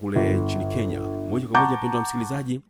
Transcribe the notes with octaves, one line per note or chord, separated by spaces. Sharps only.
G1
F#5 A5 A#5 C#6 D6 G6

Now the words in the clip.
kule nchini kenya. Moja kwa moja mpendo wa msikilizaji